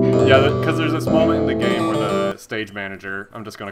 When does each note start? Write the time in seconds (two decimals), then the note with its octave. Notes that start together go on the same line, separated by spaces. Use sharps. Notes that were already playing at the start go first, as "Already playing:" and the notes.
Already playing: B2 G3 C4 E4 G4
0.13 F2
0.19 G2
0.34 F2
0.49 E2
1.07 F2 E3 A3 C4
1.62 G3
1.71 F3
1.80 E3
1.94 D3
2.09 G3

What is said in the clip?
Yeah, because there's this moment in the game where the stage manager, I'm just going